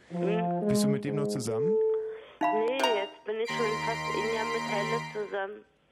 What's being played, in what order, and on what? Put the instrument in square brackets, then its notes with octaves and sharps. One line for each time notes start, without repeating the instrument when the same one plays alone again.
[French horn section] F3
G#3
G#2
A4
[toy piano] D#4 F5 B5
[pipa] C3 A#5
[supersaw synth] D#2 A#5 C6 B6 D7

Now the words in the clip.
Hm? bist du mit dem noch zusammen? Nee, jetzt bin ich schon fast ein Jahr mit Helle zusammen.